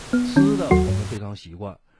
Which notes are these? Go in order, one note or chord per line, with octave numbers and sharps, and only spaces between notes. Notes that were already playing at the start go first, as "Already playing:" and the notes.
B3
D#3 C#4
D#2 F#3 F#4
G2